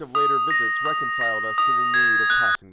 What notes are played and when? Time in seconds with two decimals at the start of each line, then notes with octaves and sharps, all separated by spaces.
0.15 D#6
0.50 A#6
0.85 D#6
1.21 A#6
1.58 D#6
1.94 G#6
2.30 F#6